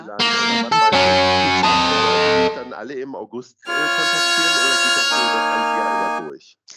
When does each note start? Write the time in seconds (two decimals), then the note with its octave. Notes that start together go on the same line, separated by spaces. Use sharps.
0.20 A#3
0.72 A4
0.93 F#3 C#4
1.63 A4 D#5
3.68 F4 C#5 F6
5.11 A#3 D#4 G#5